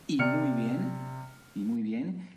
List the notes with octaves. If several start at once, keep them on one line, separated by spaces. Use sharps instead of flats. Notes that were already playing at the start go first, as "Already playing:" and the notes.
C3 D5 F6 C#7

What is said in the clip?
y muy bien, y muy bien,